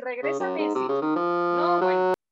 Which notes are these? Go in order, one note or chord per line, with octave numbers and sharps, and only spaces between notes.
C#3
F#2
G#2
C3
C#3
D#3
F3
F#3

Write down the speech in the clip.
regresa Messi. No, bueno.